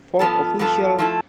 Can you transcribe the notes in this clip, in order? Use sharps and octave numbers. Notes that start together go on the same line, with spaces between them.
G2 F3 B3 F4 A4
G2 F3 B3 F4 A4
F3 A3 E4 A4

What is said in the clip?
fourth official